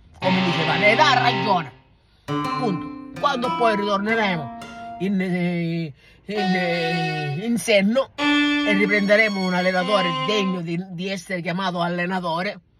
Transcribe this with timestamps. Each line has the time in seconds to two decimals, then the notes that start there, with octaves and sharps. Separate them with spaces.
0.22 C3 C#4
2.28 D3
2.44 C4
3.16 F3
3.44 E4
4.09 A#3
4.61 F5
6.36 F#4
6.72 F#4
8.18 D4
8.87 C#6
9.79 C4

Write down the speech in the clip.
come dice Dani, ed ha ragione. Punto. Quando poi ritorneremo in, in, in, in senno e riprenderemo un allenatore degno di, di, essere chiamato allenatore